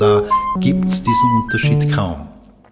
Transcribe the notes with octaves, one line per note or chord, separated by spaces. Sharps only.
G#4
C6
F#3
B5
G6
D3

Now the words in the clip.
Da gibt es diesen Unterschied kaum.